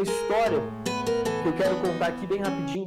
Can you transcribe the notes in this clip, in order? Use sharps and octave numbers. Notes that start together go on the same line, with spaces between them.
G#3 A#4
A2
B3 B4
A#4
E3 A4
B3 D4
D#4
E3
E3 C#4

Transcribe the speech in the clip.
história que eu quero contar aqui bem rapidinho,